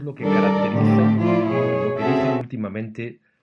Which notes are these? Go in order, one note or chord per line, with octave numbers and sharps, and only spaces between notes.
D#3 G3 D4 A4 A#4 D5
A2 D3 A3 C4 G4
F3 E4 F4 D5
B2 G#4 C#5
C4 C#4 F#4 G#4 A4 E5